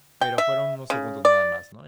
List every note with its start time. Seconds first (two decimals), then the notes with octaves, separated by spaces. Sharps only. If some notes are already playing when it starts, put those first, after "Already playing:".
0.21 G5
0.38 E5
0.90 C#3
1.25 D5